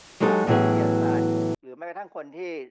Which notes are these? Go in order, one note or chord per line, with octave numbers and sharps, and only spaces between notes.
F#3 G#3 D#4 G4 A4
A2 E3 F#3 B3 C#4 G#4